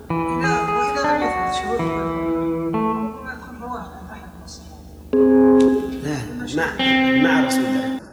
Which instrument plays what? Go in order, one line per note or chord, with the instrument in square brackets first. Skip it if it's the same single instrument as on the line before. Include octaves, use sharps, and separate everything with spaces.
[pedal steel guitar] E3
G#4
G#4
D4
F#4
E3
A3
[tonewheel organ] C4 G#4
[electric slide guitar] C4